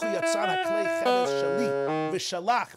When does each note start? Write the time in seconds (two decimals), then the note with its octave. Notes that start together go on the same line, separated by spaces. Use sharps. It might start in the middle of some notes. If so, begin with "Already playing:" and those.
0.02 E4
0.22 E4
0.42 F#4
0.64 E4
0.84 E4
1.05 B3
1.25 C#3
1.88 D#3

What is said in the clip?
הוא יצר הכלי חרס שלי ושלך